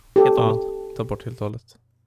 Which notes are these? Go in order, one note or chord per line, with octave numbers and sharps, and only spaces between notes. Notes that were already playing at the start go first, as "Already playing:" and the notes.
G4 A4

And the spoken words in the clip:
helt och Ja. hållet? Ta bort helt och hållet.